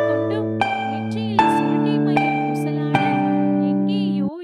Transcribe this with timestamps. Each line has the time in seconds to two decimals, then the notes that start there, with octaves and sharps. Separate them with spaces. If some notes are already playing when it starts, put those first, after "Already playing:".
Already playing: A2 A3 E4 D5
0.61 G5
1.39 D3 A3 E4 A5
2.17 G5
2.94 C3 G3 D4 G5